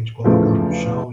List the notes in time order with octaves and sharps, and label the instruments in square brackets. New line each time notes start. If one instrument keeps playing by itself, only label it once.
[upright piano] E2 C#3 F3 A3